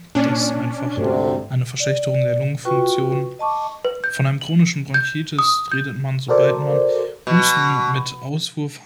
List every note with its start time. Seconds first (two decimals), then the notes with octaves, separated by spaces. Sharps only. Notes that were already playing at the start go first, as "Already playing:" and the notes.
0.15 A#2 C#4 D4
0.97 D2 G#2 C3 A3
1.80 D5
2.65 F4 F#4 B4 G5 C#6
3.39 D#5 A5 C#6 D6
3.85 B4
4.04 G6
4.41 F#7
4.94 G6
5.39 D#6
5.72 G6
6.28 F#4 A4 A#4 C5 D5
7.27 B2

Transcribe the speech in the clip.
Das ist einfach eine Verschlechterung der Lungenfunktion. Von einem chronischen Bronchitis redet man, sobald man Husten mit Auswurf